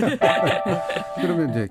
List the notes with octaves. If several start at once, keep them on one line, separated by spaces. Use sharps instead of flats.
D5 E5 G5 A5 D6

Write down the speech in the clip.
네. 그러면 이제